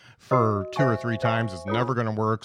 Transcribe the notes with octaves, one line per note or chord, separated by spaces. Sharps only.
F#4 A#4 D#5
C5 E5 G#5 C#6
C5 E5 G#5 C#6
D4 F4 A4 C#5